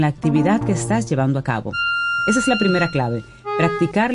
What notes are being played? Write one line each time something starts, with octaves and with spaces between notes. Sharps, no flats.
A#3
D4
A#2
F6
G#4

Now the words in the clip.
la actividad que estás llevando a cabo. Esa es la primera clave, practicar